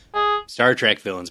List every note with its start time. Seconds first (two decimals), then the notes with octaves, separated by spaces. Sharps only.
0.15 G#4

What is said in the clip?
Star Trek villains.